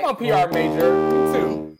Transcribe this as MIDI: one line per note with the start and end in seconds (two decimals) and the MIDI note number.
0.22 0.40 50
0.51 1.70 39
0.51 0.72 58
0.79 1.53 67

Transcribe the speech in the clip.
Come on, PR major. Me too.